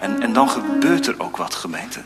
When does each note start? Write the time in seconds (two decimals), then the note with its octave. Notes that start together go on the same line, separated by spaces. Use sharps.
0.05 C#4
0.22 B3
0.37 C#4
0.52 D#4
0.64 D#4
0.69 C#4
0.84 C#4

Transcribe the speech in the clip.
En, en dan gebeurt er ook wat, gemeente.